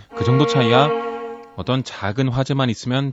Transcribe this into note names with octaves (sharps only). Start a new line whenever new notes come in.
A#3 C#4